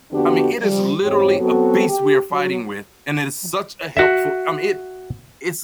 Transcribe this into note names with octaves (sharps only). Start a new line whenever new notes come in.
F2 D3 B3 D4 F#4 G4
F3 G3
E2 G#2 C4 G4 C#5
F#3 B3 C4 F#4 A4
G4
F#3
F#4 E5